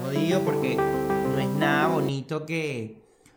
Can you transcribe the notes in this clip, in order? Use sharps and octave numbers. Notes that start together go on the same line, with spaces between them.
G3 E4
D3 G4
D3 A4
C4
D2 G4
C4
G3 G4
C4
G3
G3
E4
C4
F#4
C4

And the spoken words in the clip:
jodido porque no es nada bonito que,